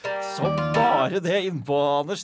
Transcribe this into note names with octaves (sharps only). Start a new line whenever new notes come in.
G3 A#3
D#2 D5
F4
G3 C#4 E4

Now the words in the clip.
som bare det innpå, Anders.